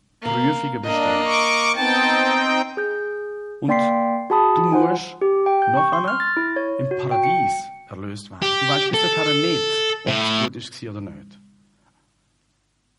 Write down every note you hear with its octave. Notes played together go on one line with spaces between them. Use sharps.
A#3
A#3 D4 D#5
C#6 D6
B3 C4 D#4 G5 A5
G#4 G6
A#3 D5 G5 C6 B6 C7
F#4 G#4 A5 B5 D#6
F4 C5 F#5 G#5
G4
G5
G6
C#6
C6
F6
A6
E4
C#5
F#4
G5
C#7
G4
A4
A2